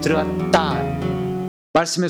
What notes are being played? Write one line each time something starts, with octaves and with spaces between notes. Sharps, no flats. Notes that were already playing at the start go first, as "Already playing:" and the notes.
Already playing: E2 D4
F#3
E2
C#3
F#3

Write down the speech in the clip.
들어갔다. 말씀의